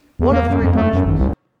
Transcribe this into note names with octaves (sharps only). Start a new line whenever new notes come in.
E2
A#3
F#2
F2
A3
F#2
G#1
C2